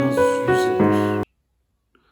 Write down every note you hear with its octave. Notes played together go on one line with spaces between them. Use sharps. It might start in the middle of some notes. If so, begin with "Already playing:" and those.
Already playing: C#4
B4
F#4
G#2